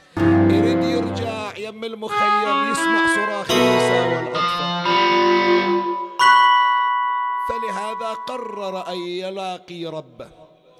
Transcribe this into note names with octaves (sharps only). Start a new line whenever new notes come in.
G2 C3 F3 A#3 E4 G#4
G#4
C#4
C#4
E4
C5
B2 A3 A#4 B4 B5 C6 D#6
F3
G3 B3 F4 B5
B5 C#6 F#6 B6 F#7